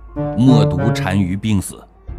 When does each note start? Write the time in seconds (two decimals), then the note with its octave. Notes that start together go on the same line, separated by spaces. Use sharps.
0.16 D3
0.47 D3
0.78 C#3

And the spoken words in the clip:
默读单于病死，